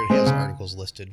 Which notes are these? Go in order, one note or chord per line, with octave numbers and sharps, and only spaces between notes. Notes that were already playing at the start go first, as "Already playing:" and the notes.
Already playing: C6
G#3 C4
C#3